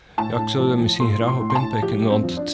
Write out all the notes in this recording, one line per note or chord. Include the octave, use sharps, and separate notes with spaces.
A2 A5
A2
F3
F3
A3 C6
A2
C6
A2
C6
A5
A2
F3 G4
G2
C4
F3
D4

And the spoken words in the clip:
Ja, ik zou er misschien graag op inpikken, want het